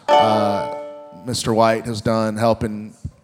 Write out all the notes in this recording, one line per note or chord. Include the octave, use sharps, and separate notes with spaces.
D4 A4 F#5